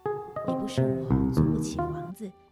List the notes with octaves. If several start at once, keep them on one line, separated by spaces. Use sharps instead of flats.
G#4
D#5
C4
C3
C2
D#2
F4